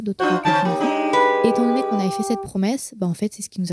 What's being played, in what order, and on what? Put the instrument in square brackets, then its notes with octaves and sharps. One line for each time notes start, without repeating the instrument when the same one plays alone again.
[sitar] D4 F4 C5 [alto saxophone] F#4
[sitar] D3 C#4 C5 [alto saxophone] A5
[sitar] A#3 [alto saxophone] G4
[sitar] G#3 D4 D#4
[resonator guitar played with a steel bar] B4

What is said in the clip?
d'autres petits enfants. Et étant donné qu'on avait fait cette promesse, bah en fait, c'est ce qui nous